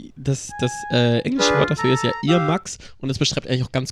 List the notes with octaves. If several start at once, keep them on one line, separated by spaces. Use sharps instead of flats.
G#5
D4 F4 G#4 B4
A4 A#5
G4 F5 E6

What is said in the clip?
das, das äh, englische Wort dafür ist ja Earmax und das beschreibt eigentlich auch ganz